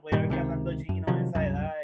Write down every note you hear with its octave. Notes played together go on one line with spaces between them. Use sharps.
G2 A#2 D#3 G3
C#2 C3 D#3
F#2
C3 D#3 F3 F#3
C2 F#2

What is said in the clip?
podía haber Ajá. catando chinos en esa edad